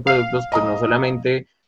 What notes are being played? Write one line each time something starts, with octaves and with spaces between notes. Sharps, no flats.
F5
D#5 A#5 D#6